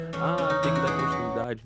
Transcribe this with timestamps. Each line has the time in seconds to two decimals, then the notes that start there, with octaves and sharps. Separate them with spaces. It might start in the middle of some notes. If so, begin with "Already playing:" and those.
Already playing: E3 E4
0.13 E2 C#4
0.38 C#3 C#4
0.50 D#4
0.63 E2 E4
0.75 F#4
0.87 B2 G#4
0.99 F#4
1.12 F#3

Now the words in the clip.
Ah, tem que dar continuidade.